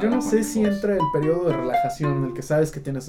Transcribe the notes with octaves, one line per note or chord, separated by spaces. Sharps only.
D4
D5
B5
F#4
E4
F5
F4